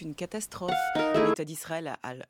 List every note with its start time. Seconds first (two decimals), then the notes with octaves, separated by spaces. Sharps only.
0.68 F5 F#5
0.95 D#4 A#4
1.14 A3 E4 G#4